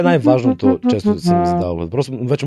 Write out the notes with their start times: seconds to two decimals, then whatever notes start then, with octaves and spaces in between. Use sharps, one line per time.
0.04 C4
0.24 D4
0.44 C4
0.63 C4
0.84 B3
1.04 G#3
1.24 F3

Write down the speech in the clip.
е най-важното, често съм задавал въпрос. Вече